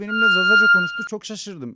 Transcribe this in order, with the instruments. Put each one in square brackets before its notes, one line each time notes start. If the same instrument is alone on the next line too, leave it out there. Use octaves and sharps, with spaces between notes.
[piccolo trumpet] F6